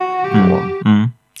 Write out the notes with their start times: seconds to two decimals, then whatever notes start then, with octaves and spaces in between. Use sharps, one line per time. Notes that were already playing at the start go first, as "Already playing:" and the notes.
Already playing: F#4
0.24 G4